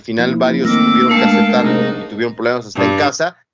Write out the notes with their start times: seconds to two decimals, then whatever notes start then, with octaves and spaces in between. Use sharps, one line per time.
0.19 F3 A#3 E4
0.65 D#3 A3 A#3 C4 D6 E6
1.10 G#3 A3 D4 A#4 F5 G5 A5
1.60 G#2 C3 D#4
2.76 G2